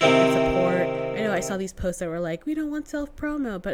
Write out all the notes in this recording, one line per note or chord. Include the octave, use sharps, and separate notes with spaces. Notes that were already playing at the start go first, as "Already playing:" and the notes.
C3 D#3 C4 E4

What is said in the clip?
and support. I know I saw these posts that were like, we don't want self promo, but